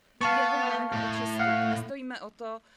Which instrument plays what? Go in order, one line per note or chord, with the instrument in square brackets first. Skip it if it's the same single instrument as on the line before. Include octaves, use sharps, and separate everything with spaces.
[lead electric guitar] B3 [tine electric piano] F5 A5 C#6
[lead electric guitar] A2
[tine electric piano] F5 F#5